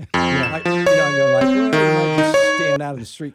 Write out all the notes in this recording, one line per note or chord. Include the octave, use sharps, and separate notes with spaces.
F2
E7
F3
C#5
C4
D#3
D#4
C#5